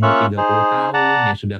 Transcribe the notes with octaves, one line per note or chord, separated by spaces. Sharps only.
A#3 C#4 F4 E5 C#6 F#6
D#4 G#4 C5
D5 F#5 A5 A#5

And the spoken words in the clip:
umur 30 tahun ya sudah